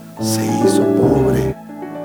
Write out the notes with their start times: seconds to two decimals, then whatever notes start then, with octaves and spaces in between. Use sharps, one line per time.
0.19 A2
0.61 G3 D4
1.02 C2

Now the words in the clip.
se hizo pobre